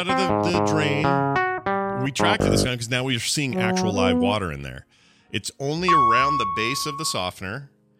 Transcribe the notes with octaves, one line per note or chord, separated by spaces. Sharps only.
C4
G#2
G#2
C#3
F#4
G3
G#2
G1
F#3
B3
C#6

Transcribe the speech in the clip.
out of the, the drain. We tracked it this time because now we're seeing actual live water in there. It's only around the base of the softener